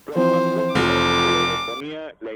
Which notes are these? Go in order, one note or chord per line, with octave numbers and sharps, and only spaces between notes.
E3 F3 C4 C5
F1 F2 D6